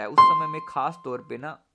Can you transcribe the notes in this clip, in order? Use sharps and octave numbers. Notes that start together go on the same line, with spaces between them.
C6